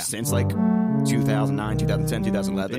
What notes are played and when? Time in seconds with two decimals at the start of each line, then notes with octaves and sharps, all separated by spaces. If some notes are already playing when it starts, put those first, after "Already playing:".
0.23 G2 D3
0.53 F#3 A3
0.92 C#3
1.65 B1 D#3
2.21 G3